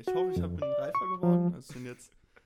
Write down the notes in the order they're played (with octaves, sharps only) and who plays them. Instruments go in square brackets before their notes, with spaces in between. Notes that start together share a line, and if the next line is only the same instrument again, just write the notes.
[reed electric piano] F#4
F2
D5
C#6
F3